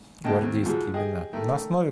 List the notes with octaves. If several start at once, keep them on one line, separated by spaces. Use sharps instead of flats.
F#2 A2 C#3 D#5 G5 A5
D#2 C4
G#2 C#3 F3 F#3 F4
G4 G#4 D#5
D#3 A3 A#3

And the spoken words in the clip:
гвардейские имена. На основе